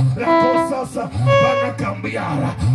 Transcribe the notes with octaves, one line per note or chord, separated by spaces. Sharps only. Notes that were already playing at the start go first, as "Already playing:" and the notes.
E4
C#5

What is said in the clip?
Las cosas van a cambiar.